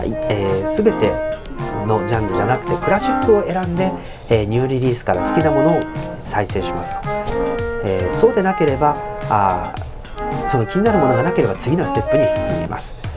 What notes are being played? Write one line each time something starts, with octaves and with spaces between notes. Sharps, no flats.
A#2 G3 A#3 D#4 D#5
G4
F3 F4
D#4
C3 F3 A#3 D#4
C3 G3 A#3 F4
D#4
F3 F4
D#4
C3 F3 G3 A#3 F4
G#3 G#4
F3 F4
G#3 G#4
G2 G3 C4 G4
F3 F4
F2 C#3 F3
G2 F3 C4
G2 D#3 G#3 C4 D#4
G#2 F3 A#3
C#3 F3 C4 F4
G3 G4
G#3 G#4
G#4
F2 C#3 F3 A#3 A#4
C5
G2 D#3 G#3 A#3 A#4
A#3 A#4
G#3 G#4
C#3 F3 A#3
G2 G3 C4
F2 D#3 G#3 A#3 G#4
G3 G4
G3 G4
A#2 G#3 C4 G#4
C5
A#3 A#4
G#2 F3 A#3
C#4 C#5
D#4 D#5
A#2 G#3 C4